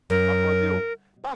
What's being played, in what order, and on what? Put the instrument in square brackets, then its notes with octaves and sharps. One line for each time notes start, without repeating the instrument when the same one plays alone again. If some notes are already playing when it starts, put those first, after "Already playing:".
[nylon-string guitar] F#2 [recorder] A#4